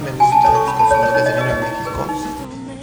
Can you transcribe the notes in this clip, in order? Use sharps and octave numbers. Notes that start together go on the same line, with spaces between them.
F#4 G#5
A5
A4 C#5 A5
C#6
C#4 B5
A5
C#5
G#4
C#5
D#4 C#5
D#5
G#4 B4 D#5
D#5
E4
G#4 B4
D#4